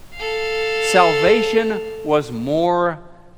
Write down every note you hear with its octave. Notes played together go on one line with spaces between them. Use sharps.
A4 F5